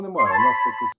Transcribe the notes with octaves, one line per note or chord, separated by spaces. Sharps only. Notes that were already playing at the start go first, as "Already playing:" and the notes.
C6
C#5
A5
B5